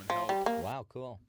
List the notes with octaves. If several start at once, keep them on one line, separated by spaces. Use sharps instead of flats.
F3
G3
A#3